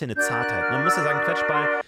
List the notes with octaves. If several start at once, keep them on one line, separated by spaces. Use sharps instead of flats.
D4 F#4 A#4 G6
F#6
F6
E6
D#6
C#6
C6